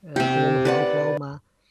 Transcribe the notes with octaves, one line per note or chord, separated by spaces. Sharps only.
C3 G4
B4 D5 F#5